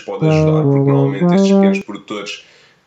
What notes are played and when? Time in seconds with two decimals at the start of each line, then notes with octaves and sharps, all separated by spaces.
0.21 D#3
0.64 C#3
0.85 C#3
1.21 F3
1.35 G3
1.49 G3